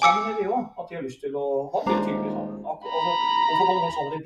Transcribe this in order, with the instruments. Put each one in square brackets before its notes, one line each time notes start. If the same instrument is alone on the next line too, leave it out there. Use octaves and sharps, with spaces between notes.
[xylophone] G#5 D6 E6 C#7
[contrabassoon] D#1 [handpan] G#3 C5 [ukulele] D4 A#5
[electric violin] A#5 B5